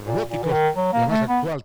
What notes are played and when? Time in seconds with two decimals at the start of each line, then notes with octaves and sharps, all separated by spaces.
0.06 A#2
0.30 A#2
0.43 E3
0.52 D#3
0.76 F#3
0.93 A#3
1.10 A3
1.28 B3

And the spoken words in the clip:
robóticos de la más actual